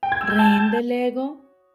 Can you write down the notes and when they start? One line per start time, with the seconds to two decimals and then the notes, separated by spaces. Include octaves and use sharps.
0.03 G5
0.12 G#6
0.21 E6
0.30 G6
0.39 A5